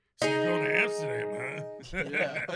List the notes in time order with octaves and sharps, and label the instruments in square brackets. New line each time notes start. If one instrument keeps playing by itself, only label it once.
[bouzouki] D#4 G#4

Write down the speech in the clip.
"So you're going to Amsterdam, huh?" Yeah.